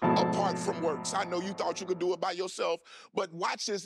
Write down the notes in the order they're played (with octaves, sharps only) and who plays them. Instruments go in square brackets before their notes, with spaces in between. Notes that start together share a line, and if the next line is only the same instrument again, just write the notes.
[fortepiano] G#1 B2 F3 A3 E4 A5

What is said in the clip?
apart from works. I know you thought you could do it by yourself, but watch this.